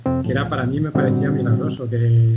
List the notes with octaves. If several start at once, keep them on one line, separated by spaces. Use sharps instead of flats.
F2 C3 C4
C#2 A2 F3
G#2 B2 D3 G3 C4 F#4